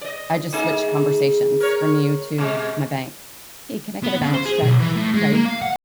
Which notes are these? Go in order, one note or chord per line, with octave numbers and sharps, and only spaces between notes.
D5 D#5
A3 D#4 G#4
A#4 C#5
B2 G#3
B3
C#3
C5
G#4
B1
E3
A2
G#3
A#3
F5
F#5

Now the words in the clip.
I just switch conversations from you to my bank. Hey, can I get a balance check? Right.